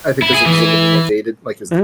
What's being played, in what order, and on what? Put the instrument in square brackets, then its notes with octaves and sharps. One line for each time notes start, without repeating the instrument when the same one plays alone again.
[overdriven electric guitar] E4
G#4
E3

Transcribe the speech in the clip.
I think because it was a little bit more dated, like it was Mhm.